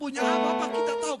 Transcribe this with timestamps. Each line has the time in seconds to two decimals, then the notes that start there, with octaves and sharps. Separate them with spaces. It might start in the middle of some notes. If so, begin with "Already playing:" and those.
0.17 A3 B3
0.72 A#4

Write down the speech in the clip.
punya apa-apa, kita tahu